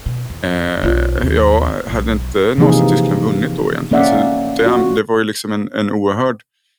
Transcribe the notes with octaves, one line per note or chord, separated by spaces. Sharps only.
B2
E2
B1 F4
D#2
B1
C3 E3 F3 A#3 D#4 G#4
A#3 C#4 D5 E5 F#5
F4 F#4